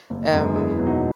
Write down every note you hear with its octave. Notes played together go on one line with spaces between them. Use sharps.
F#1
F#2 D#3 G#3 B3
E2 E4 G#4
E4
B2 F#3
D#4 F#4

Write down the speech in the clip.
ähm,